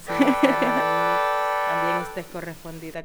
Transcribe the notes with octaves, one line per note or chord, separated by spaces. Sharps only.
A4 B4 D5 G5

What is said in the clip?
sí, hermana Mimi. También usted es correspondida